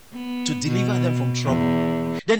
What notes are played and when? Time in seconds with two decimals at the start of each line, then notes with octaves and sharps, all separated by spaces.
0.13 B3
0.68 B2
1.45 E2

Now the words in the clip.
to deliver them from trouble. Then